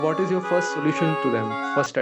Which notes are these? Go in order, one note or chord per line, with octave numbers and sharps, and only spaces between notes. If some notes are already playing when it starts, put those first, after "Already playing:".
Already playing: C#4 D5
G#4
G#4 B4
C#4
G#4 C#5
C#4
C#4 F5
F#5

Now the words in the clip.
what is your first solution to them first